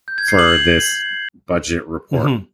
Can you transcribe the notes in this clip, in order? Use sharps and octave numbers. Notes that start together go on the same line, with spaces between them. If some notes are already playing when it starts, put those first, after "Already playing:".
G6
G#6
C7
F#7